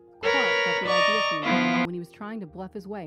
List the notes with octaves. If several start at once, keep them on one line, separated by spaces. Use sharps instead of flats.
A#4 B4 C#5 A#5
D5 D#5 A#5 C#6
F3 B3 E4 F4